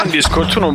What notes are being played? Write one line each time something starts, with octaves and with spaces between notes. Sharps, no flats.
F#2